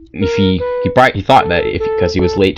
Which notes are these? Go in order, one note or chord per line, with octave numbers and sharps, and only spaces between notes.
A#4
B4
A4
A4
A4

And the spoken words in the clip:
if he, he probably he thought that if because he was late